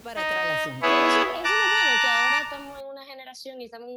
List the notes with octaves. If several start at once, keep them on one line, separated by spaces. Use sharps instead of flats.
D#4
B3 E4 G#4 B4 C#5
A5 A#5 D6 F#6